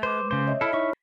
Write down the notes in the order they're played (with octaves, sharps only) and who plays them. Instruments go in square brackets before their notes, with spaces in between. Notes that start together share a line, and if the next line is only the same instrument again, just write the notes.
[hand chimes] B4 D6 [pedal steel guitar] C5
[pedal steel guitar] C#3 C5
[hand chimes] C#5 D#5 E5
[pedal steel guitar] E4 A4 [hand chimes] B5 F6
[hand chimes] D#4 E4 C#5 [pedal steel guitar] E5 C#6